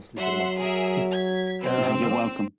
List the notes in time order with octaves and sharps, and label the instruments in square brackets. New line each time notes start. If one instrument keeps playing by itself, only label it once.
[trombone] F#3 [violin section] E5 F#5 C6
[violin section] G#4 A#4 E5
G#6 B6
C4 E6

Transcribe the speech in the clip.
slyšet, Marku. You're welcome.